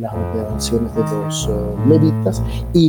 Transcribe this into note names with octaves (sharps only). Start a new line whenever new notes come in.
F2
C#2
D#3
B1
A2
A#1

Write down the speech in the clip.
las ordenaciones de los uh, levitas y